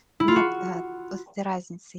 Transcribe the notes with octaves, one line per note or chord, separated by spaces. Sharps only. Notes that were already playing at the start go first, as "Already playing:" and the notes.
E4
F4
F#4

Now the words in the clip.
нет а, вот этой разницы.